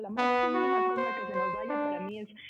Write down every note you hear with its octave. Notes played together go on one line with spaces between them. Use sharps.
B3
F#4
C5
C5
D4